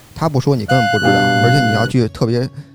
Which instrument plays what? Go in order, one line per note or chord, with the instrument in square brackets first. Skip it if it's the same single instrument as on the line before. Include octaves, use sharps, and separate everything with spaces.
[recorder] F5 [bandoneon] F#6
[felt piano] B2 G3 D4 [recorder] F5